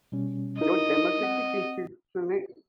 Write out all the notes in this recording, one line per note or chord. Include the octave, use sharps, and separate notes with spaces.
B2 G3 C#4
D#4 E4 A#4 D#5
C4 F#5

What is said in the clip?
जो डेमोक्रेटिक इंस्टीट्यूशन है